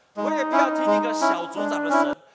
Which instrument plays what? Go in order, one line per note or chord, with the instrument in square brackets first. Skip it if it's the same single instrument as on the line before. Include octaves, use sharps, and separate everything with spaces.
[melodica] G#3 [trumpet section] D#4
[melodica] C#4 E4
G#3
C#4 E4
[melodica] G#3 [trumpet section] D4
[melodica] C#4 E4